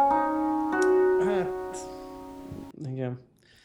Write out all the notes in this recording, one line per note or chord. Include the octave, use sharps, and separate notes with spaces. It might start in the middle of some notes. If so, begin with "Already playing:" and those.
Already playing: C#4
D#4
F#4